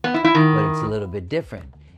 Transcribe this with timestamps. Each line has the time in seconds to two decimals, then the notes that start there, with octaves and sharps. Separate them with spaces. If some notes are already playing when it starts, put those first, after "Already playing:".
0.04 B3
0.14 E4
0.24 E4
0.35 D#3